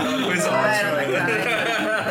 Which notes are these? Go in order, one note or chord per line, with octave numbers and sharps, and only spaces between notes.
G3
D#5
C3 E5
D#5
C3
E3